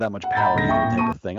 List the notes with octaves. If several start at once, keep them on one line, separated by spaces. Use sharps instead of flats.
F#5
D#5 F#5 A#5 B5 G6 A6
D#1 D3 A#6
E5 G5 C#6
A#2
A5 C#6 D#7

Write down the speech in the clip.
that much power either type of thing.